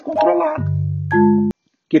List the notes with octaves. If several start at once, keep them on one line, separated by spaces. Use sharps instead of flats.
D#5 E5 G#5 A#5
G2 D3
G#3 F4 A5 G#6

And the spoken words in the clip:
controlado. Porque,